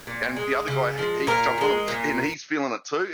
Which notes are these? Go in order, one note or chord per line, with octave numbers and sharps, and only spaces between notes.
A#2
G#3
C#3
F3 G#3
A#2 A#4
F3
G#3
A#2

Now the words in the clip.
and the other guy, he, he jumped on him, and he's feeling it too.